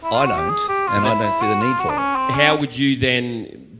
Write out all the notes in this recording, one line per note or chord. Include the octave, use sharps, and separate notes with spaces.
E4
F4
F#4
G4
G#4
G4
F4
E4
E4
F#4
F4
F#4
D4
C#4
C4
C#4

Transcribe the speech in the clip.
I don't, and so I don't see the need for it. How would you then?